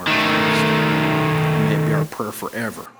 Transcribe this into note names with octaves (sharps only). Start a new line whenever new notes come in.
D#3 A3